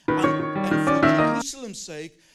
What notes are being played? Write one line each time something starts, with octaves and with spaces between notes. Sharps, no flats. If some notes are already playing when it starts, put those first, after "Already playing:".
D#3 B4 B5
D#3 C#5 C#6
D#3
G3
D#3
C#4 D5 D6
D#3 E5 E6
A#3 D#5 D#6